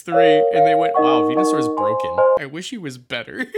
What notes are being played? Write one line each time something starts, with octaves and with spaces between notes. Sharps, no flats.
A#4 C#5 F5
A#4 C#5 F5
D#4 A#4 D#5 F#5 C#6
D#4 A#4 D#5 F#5 C#6
C5 D#5 G#5 C6
C5 D#5 G#5 C6